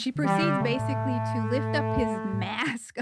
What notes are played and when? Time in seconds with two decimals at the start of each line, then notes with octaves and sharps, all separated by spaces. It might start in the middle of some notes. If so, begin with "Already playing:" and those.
0.15 D3
0.24 E3 G3
0.42 D3
0.60 C#3 A3
0.79 A2
2.33 A2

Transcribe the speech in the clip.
she proceeds basically to lift up his mask